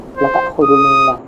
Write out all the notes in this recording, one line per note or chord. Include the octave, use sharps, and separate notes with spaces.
C5
D#6